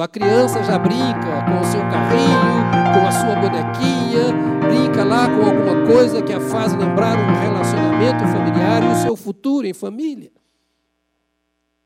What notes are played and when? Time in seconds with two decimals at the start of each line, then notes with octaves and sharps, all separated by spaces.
0.21 A#2 G4
0.37 A#2
0.53 A#2 G4
0.69 F3
0.84 F3
1.00 A#2
1.16 A#2
1.32 A#2
1.47 F3
1.63 A#2
1.79 A#2
1.94 A#2
2.10 F3 A#4
2.26 F3
2.31 C5
2.42 F3
2.57 A#2
2.73 F3 G5
2.86 F5
2.89 A#2 G5
3.04 A#2
3.15 F5
3.20 A#2
3.36 A#2
3.51 A#2
3.67 A#2
3.83 F3
3.99 C3
4.14 D#3
4.30 D#3
4.46 C3
4.62 D#3 D5
4.77 C3
4.93 C3
5.09 C3
5.24 D#3 D#4
5.40 C3
5.46 D4
5.56 C3
5.66 D#4
5.72 D#3
5.88 C3 D4
6.03 C3
6.19 C3
6.35 C3
6.50 A#2
6.66 F3
6.82 F3
6.98 A#2
7.14 A#2
7.28 F3
7.45 A#2
7.60 A#2
7.76 A#2 D#4
7.92 A#2
8.08 A#2
8.24 F3
8.39 A#2 D#4
8.55 F3 D#4
8.71 A#2
8.81 F4
8.87 A#2